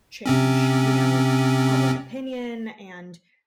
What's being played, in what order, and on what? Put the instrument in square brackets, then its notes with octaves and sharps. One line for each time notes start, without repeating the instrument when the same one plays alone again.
[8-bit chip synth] C3 C4 C#4